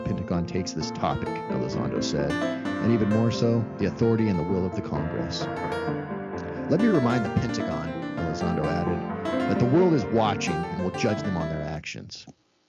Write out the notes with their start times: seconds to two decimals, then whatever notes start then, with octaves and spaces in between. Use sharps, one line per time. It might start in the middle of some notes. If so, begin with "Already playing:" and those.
Already playing: A#2 F3 A3 C5
0.11 A#2
0.34 F3
0.57 C4
0.80 A#2 A4
1.03 E4
1.11 A#4
1.26 E3 A4
1.50 G3
1.72 A2
1.96 C4
2.18 F3
2.30 D4
2.41 C4 E4
2.65 G2 D4
2.88 F4
3.11 C3 C5
3.33 G3
3.57 D2
3.80 D2
4.03 G3 A#4
4.18 A4
4.26 A#3
4.34 A4
4.49 A#2
4.72 E4
4.95 F2
5.18 E3
5.41 G1 A#4
5.56 A4
5.64 G1
5.72 A#4
5.87 D3
6.10 G3
6.33 F2
6.56 C4
6.79 G3 D4
6.94 E4
7.02 A#3
7.10 F4
7.25 A#2 G4
7.37 F4
7.48 A#2 D4
7.60 E4
7.71 C3 E4
7.87 C4
7.94 E3
8.02 D4
8.17 F2 F4
8.41 A3 G4
8.63 D3 G4
8.86 F3
9.09 G2
9.25 E4
9.33 C4
9.40 F4
9.55 G3
9.79 A#3
10.02 D3
10.25 D3
10.47 F3 G4
10.63 A4
10.71 A3
10.79 C5
10.94 D3 G4
11.09 E4
11.17 D3
11.24 D4
11.40 G3 E4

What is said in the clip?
Pentagon takes this topic, Elizondo said, and even more so, the authority and the will of the Congress. Let me remind the Pentagon, Elizondo added, that the world is watching and will judge them on their actions.